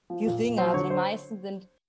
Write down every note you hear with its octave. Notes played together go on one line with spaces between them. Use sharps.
F3
A#2
A#2
F#3 C5
D3 C#5
C5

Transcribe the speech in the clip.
geringer. Also die meisten sind